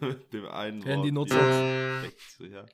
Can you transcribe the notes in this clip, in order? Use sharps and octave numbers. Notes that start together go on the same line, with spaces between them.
C3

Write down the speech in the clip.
dem einen Handy-Nutzers. so, ja.